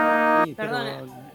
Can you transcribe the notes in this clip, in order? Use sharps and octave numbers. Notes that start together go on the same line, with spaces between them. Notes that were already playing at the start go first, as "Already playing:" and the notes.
Already playing: A#3 D#4